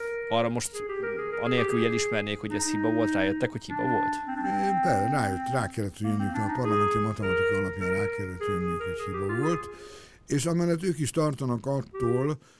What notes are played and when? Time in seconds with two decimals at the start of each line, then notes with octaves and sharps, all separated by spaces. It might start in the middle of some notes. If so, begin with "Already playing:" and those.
Already playing: A#4
0.74 G#4
0.89 G4
1.03 A#4
1.18 G#4
1.32 A#4
1.46 G#4
1.57 G4
1.70 G#4
2.51 D#4
3.69 D4
4.28 C4
4.36 D4
4.43 C4
6.04 A#3
6.19 C4
6.34 D4
6.48 D#4
6.64 G#4
7.22 A#4
7.81 A#4
8.41 G#4
8.60 G#4
8.80 A#4
8.99 G#4
9.14 G4
9.29 F4
9.43 G#4
11.94 G4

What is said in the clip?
arra most anélkül, hogy elismernék, hogy ez hiba volt, rájöttek, hogy hiba volt? Persze, rájött, rá kellett jönniük, a parlamenti matematika alapján rá kellett jönniük, hogy hiba volt, és amellett ők is tartanak attól,